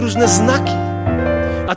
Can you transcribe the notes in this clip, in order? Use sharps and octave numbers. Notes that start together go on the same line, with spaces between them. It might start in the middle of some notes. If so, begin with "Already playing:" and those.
Already playing: G2
F5
G2 F3 G5
F5
E2 E3 E5
C5
D5
C5
D5